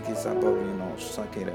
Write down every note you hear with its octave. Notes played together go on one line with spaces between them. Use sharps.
E5
D5
F#4
F#4
A#4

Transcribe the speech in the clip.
kisaborino sakere